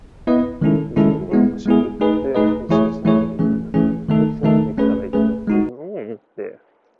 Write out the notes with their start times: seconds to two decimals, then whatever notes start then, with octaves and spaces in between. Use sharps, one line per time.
0.27 B3 E4 B4 D#5
0.61 D#3 G#3 C#4 E4 A4
0.96 D#3 G#3 C#4 E4 A4
1.31 G#3 B3 E4 G#4
1.66 G#3 B3 E4 G#4
2.00 A3 D#4 G#4 B4 D#5
2.35 A3 D#4 G#4 B4 D#5
2.69 E3 A3 E4 G#4 C#5
3.05 E3 A3 E4 G#4 C#5
3.39 E3 A3 C#4 G#4
3.74 E3 A3 C#4 G#4
4.08 D#3 A3 D#4 A4
4.43 D#3 A3 D#4 A4
4.78 A3 C#4 G#4 B4
5.13 A3 C#4 G#4 B4
5.47 G#3 D#4 F#4